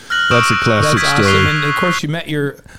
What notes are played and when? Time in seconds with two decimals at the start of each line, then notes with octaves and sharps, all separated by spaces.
0.10 F6 F#6 A#6 F#7
0.31 C#6 D#6 E6 G6 D7 E7
0.97 C#6 G6 G#6 B6
1.25 C#6 F#6 B6 C7 F7 G7